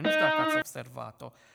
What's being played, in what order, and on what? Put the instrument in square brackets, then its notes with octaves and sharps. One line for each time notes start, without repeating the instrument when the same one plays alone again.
[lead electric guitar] D#4